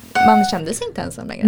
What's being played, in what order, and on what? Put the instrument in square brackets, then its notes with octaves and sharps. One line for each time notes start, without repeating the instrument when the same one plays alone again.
[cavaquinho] F#5